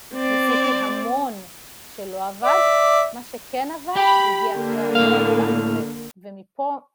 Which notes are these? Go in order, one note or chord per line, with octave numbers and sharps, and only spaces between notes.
C4 D5
D5 E5
G4 G5 B5
D3 A#3
A2 F5